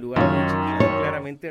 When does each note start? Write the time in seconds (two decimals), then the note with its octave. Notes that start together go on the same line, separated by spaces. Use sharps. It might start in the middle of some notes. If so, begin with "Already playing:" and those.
0.16 F#2 D#3 F4 C#5
0.80 C#5